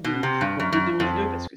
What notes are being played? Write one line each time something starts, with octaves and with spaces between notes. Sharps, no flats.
B2
C3
G2
F#2
F#2
F2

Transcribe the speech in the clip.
de, bon, de 2002, parce que